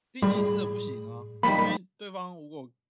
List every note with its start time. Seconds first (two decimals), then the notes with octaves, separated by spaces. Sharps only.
0.22 A2 G3 G#4 B5
1.43 F3 G3 A#3 D#4 B5